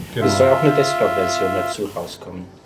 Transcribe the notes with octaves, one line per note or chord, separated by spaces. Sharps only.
F4 E5